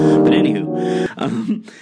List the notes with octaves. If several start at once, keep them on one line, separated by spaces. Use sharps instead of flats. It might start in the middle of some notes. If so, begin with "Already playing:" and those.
Already playing: D3 D#3 G3 A#3 D#4 G4
F3 A#3 C#4 F#4